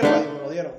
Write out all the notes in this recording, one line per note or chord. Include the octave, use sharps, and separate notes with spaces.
D3 A3 D#4